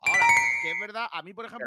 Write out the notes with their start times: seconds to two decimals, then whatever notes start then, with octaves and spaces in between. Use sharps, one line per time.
0.06 D7
0.14 B6
0.22 A#5
0.29 C#7
0.37 C7